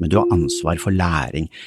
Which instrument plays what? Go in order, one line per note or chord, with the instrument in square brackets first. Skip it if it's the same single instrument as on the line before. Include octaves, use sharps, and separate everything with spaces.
[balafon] F4